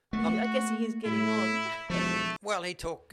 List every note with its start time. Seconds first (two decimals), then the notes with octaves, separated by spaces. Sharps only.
0.13 A3 F#4
0.63 A#3
1.05 A2 E4
1.90 E1 F3 A3